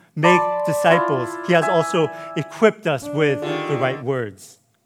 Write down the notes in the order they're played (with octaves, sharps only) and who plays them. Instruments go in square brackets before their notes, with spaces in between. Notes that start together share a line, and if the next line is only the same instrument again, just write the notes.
[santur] D5 A5 B5 C6
E4 F4
E5 G#5
[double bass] D4
[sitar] D3 D#3 [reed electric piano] F4 G4 G#4